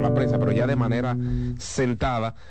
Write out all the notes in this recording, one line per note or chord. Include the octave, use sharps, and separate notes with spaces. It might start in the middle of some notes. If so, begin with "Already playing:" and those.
Already playing: B2 D3